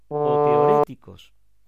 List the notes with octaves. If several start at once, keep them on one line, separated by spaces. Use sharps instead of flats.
D3